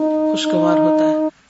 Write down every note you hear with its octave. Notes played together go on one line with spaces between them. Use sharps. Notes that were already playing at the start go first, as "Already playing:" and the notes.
Already playing: D#4
D#4